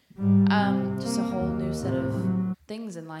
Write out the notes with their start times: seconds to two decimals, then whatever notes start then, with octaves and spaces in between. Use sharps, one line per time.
0.17 G#2 G3
0.58 C3
1.03 A#3
1.36 D#2
1.82 A2 C3
2.13 F#3